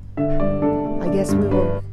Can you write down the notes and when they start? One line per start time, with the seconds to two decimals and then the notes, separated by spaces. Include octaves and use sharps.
0.17 D3 E5
0.40 G2 D5
0.62 D4 A4
0.85 A3 A4
1.06 D3 D5
1.29 G2
1.51 D4 B4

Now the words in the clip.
I guess we will